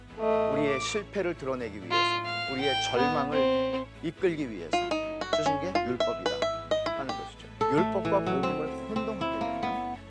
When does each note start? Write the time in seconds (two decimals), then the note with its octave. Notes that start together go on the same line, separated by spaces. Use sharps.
0.19 A3 D#5
0.69 D6
1.91 F4
2.25 F5
2.61 G5
2.97 B3
3.32 C4
4.73 F4
4.91 D#4
5.21 F#4
5.33 E5
5.46 C#4
5.75 F4
6.00 E5
6.26 B4
6.42 E5
6.71 D#5
6.86 E4
7.09 G4
7.61 A4
7.78 A3
8.05 E3
8.26 F#3
8.43 C4
8.96 C4
9.21 E4
9.41 A#3
9.63 B3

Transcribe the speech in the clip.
우리의 실패를 드러내기 위해서, 우리의 절망을 이끌기 위해서 주신 게 율법이다 하는 것이죠. 율법과 복음을 혼동하게 되면